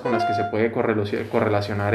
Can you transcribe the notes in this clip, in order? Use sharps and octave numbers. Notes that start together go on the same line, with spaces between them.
B4
F4
F5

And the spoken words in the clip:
con las que se puede correlacionar